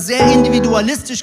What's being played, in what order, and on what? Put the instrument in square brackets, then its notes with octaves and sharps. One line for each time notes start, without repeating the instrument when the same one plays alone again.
[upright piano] D#2 G#5 [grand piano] B3